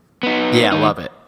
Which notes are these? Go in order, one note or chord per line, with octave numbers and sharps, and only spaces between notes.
B3 D#4
D#2 D#4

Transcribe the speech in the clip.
Yeah, love it.